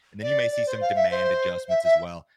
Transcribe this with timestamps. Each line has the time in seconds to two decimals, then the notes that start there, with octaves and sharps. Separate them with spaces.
0.22 D5
0.51 D5
0.66 C5
0.81 F5
0.95 E5
1.11 C5
1.69 E5
1.84 E5